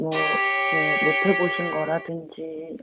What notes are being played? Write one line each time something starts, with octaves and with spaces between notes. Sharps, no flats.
G4 C#5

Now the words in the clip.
뭐 이렇게 못 해보신 거라든지